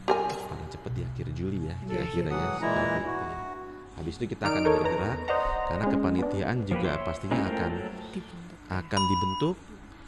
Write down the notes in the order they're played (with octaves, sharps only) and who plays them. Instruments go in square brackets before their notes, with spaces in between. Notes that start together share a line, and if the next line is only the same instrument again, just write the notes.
[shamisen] G4 A#4 G#5
[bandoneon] A4
E3 F#3 F#5 D#6
A#2 E3 G#3 E4 A#5
F#4
[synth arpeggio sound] D#3 D#4 D5 F6 D7
D#4 A4 A#4 C#5
E2 B4 A#5
C5 D5 D#5 F#5 A#5
G#3 C#4
B3 D4
[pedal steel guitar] F3 A#3 G4 B4
C#5 E5 C6
G#3 A#3 C#4 E4 G4
A3 F4 A#4 C5 G5
F#3 A4
[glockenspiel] B5